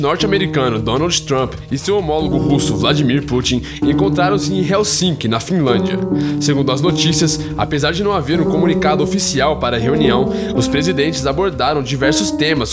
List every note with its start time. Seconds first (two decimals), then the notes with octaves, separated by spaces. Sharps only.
0.20 D#3
2.21 F#3
2.31 D#3
2.42 D3
3.82 D3
3.90 D#3
5.68 G3
5.74 F#3
6.11 D3
6.85 D#3
8.33 F#3
8.45 G3
8.58 F#3
9.81 A#3
9.93 A3
10.04 G3
10.16 A3
10.55 C4
12.03 D#4
12.28 D4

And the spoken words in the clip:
norte-americano Donald Trump e seu homólogo russo Vladimir Putin encontraram-se em Helsinki, na Finlândia. Segundo as notícias, apesar de não haver um comunicado oficial para a reunião, os presidentes abordaram diversos temas,